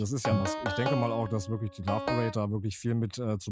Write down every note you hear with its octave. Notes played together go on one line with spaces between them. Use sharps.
C#4
D#4
D4
C#4
C#4
D#4